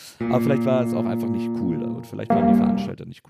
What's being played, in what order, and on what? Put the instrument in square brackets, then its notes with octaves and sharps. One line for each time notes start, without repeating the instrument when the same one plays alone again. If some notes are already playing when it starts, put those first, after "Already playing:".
[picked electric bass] A#2
[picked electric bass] F1 G3 [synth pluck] A#3